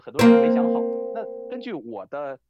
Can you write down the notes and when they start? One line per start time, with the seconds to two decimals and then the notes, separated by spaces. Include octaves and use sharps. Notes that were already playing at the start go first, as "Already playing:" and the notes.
0.19 A#3 C4